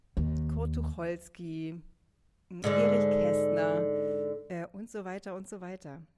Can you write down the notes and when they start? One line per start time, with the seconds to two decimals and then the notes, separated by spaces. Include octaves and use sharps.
0.17 D#2
2.64 G#2 D3 G#3